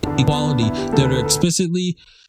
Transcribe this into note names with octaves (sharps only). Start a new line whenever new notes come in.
E2 D3 D4
B3
B3
D4
E4
G4
D2 D3 A4
B4
A4
A4